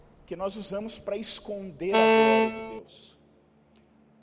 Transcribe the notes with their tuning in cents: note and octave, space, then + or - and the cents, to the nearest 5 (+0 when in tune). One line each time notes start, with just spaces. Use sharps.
A3 +20